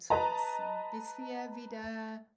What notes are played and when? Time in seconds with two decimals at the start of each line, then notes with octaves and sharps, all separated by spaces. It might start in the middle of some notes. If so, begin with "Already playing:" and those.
0.10 B4 D#5 A5 A#5